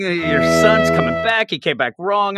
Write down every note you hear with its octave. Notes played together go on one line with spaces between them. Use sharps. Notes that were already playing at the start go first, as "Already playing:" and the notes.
E2 E5